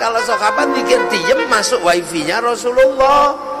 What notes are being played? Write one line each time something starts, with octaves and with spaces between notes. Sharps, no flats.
B4
C5
C5
C#4 F4 A#4
B4
B4
B4
A#4
A4